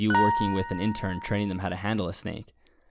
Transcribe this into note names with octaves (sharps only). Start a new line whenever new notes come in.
A#5 F#6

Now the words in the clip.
you working with an intern training them how to handle a snake